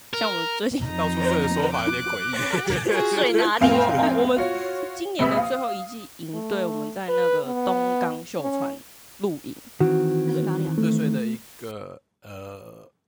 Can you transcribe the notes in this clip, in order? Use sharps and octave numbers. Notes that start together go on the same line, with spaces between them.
A#4
F2 D#4 A#5
D6 F#6
F4 F#4 G#4
F2 A2 C4 F5 G#5 F7
F4 F#4 C#5
A#1 C3 B4 E5 D#6
F5
A3
B4
B3
C#4
D#3 E3 C4 F#4
A3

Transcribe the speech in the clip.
像我们最近 到处睡的说法有点诡异，睡哪里？我哦，我们今年的最后一季营队，我们在那个东冈秀川露营，那是哪里啊？睡，睡的一个呃